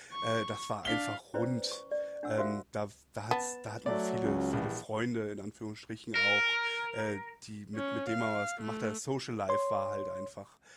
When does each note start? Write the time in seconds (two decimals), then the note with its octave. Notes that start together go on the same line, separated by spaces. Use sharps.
0.13 C#6
0.85 D4 F5 B6 G7
1.34 C#4 E4 B4 C5 D5
1.72 C#6
1.91 D5
2.23 D4 F#5 E6
2.38 F#4 G4 A#4 C5 E5 F5
3.31 B3 A5
3.86 F#3 A3 D5
4.22 C#2
4.53 A#1 E3 G3
6.16 A#4
7.75 C#4
8.10 F5
8.61 A3
9.49 C#5 C6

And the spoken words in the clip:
äh, das war einfach rund. Ähm, da, da, hat's, da hatten wir viele, viele Freunde, in Anführungsstrichen auch, äh, die, mit, mit dem man was gemacht hat. Social Life war halt einfach,